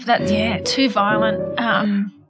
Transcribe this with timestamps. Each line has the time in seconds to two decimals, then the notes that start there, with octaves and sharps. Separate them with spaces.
0.19 F#1 F#2 E3 G3 C#5
0.64 B4
0.97 D5
1.10 F#1 F#2 E3 G3 C#5
1.39 D5
1.69 D5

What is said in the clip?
that yeah too violent. Um